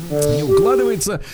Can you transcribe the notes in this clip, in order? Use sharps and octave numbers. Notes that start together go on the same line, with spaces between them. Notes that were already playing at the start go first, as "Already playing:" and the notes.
D3
G4